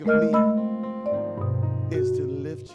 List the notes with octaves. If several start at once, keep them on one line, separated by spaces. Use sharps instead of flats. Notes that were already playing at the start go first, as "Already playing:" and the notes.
G#3 A3 A#4 D#5 F6
G#3 A3 D#5 B5 E6
D5
G2 B2
F#4